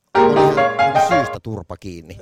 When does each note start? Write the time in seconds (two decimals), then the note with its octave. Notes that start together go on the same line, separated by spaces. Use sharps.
0.15 A#2 G#3 G4 A#4
0.36 D#4 G4
0.57 C#5 F5
0.79 F5 G#5
0.95 D#5 G5
1.11 C#5 F5